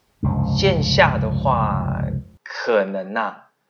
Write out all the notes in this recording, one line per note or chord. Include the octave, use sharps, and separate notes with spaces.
F1 C#2 G2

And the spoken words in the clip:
线下的话，可能呐、啊，